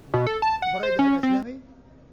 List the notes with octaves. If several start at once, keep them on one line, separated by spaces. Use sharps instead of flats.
B2
A4
A5
F#5
C5
C#4
C4